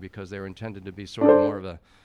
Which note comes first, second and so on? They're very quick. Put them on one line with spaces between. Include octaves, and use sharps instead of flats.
D4 A4 C5